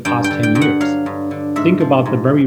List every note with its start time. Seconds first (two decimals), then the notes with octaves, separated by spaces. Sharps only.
0.05 G2 G5
0.24 G5
0.30 D3
0.43 G5
0.55 G2 G5
0.61 F#5
0.80 F#3 F5
1.06 G2
1.31 D3
1.56 G#2 E5
1.80 F3
2.06 G#2